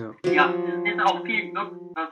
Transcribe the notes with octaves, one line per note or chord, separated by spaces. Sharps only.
F3 F#3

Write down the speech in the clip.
ja. ja, es ist auch viel Glück, was